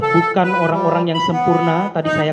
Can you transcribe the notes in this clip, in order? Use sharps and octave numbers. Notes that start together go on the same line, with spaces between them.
A4
B4
G3
B5
B3
D#4